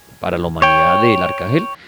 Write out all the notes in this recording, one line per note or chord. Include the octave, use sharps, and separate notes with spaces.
C#5 G5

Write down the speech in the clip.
para la humanidad del arcángel,